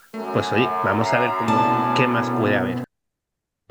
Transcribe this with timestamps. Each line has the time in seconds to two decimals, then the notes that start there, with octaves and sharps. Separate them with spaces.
0.14 F#2 A3
1.03 E5 A#5 C7
1.48 B2 A3 B3 C4 E4 D5 A5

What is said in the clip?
pues oye, vamos a ver cómo, qué más puede haber.